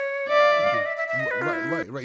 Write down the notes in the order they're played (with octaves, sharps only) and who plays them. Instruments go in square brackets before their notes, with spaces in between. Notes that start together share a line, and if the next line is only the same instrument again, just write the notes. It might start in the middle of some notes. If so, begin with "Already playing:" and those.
Already playing: [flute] C#5
[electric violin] D5 [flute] E5
[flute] F5
E5
F5
D#5
E5
E5
E5
D#5
B4
F4
E4